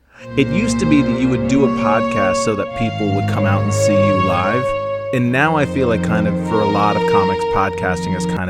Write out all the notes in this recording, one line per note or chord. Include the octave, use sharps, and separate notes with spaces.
C2 A#2 C5
C#5
G#1 G#2 D#3 F5
C#5
F2 D#3 C5
A#4
F2 D#3 A#4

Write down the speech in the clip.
it used to be that you would do a podcast so that people would come out and see you live and now i feel like kind of for a lot of comics podcasting has kind